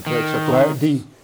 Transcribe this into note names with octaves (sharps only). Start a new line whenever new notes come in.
D#3